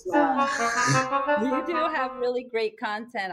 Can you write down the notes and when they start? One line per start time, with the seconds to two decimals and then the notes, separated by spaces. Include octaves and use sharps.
0.13 D4
0.37 C#4
0.59 A#3
0.76 B3
0.94 C4
1.11 C#4
1.27 D4
1.51 C4
1.74 B3
1.97 C4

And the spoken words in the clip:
you do have really great content.